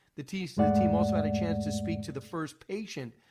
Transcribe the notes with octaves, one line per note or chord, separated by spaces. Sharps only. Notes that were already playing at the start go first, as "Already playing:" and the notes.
E2 G#2 G#3 A3 D5 F#5